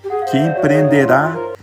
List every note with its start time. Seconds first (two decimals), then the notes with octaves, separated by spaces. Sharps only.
0.04 G4
0.10 G#4 F#5
0.22 F5
0.26 C5
0.32 E5
0.41 C5 D5
0.55 F#4 C#5
0.72 G#4
0.87 D#4
1.02 F4
1.18 F4
1.34 A#4 C5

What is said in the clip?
que empreenderá